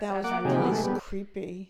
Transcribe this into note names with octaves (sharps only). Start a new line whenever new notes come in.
A#3 F#5 D6
C3 D#3 A#3 G4 G#4
F#3 B3
G#3 A3
G3 B3